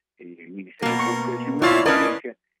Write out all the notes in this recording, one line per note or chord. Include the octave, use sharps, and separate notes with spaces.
B2 A#3 A#4
C#6
B2 C4 E4 F4 C#5 D5 E5
C#4 D4 A#4 B4 D5 D#5